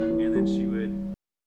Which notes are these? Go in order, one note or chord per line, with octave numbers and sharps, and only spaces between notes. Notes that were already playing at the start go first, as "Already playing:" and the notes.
Already playing: E3 A#3 C#5
E3
G3